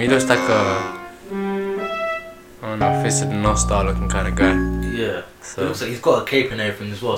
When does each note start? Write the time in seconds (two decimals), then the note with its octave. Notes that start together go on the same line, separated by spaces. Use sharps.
0.07 C4 C5 D#5
0.34 F#2
0.63 F4
1.30 G3
1.80 E5
2.81 C#3 D#5 F#5 G5
3.46 A#1 D6
4.41 C#4 F#4 G#6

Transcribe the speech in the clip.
He looks like a, I don't know, Fist of the North Star looking kind of guy. yeah, So it looks like he's got a cape and everything as well.